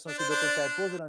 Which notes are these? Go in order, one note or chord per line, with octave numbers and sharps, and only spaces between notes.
D4
C5
D4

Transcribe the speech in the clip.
som si dokonca aj pozrel